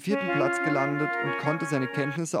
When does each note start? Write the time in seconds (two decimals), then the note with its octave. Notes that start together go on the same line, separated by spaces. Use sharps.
0.09 C#4
0.26 F4
0.42 F4
0.59 C#4
0.76 F4
0.92 F4
1.09 A#4
1.25 C#4
1.42 C#4
1.59 C#4
1.75 A#4
1.92 C#4